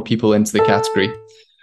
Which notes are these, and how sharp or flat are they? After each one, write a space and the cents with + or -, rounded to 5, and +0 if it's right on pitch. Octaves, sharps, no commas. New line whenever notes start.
A4 +5